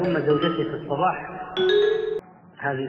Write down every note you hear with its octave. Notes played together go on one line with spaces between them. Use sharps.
C#5
D#4
E4
F#4
G#4
A4